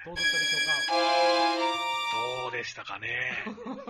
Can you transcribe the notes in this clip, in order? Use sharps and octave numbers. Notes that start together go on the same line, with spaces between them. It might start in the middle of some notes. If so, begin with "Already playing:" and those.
G#6 D7
E4 F4 C5 F5 G#5 D6
A#5 D6